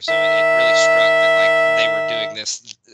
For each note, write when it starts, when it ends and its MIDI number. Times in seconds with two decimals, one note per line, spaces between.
0.09 2.29 51
0.09 2.29 76